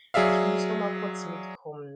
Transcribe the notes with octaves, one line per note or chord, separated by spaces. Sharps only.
F#3 G#4 D5 E5 F5